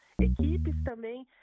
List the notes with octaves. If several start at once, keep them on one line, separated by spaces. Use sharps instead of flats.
B1
D#2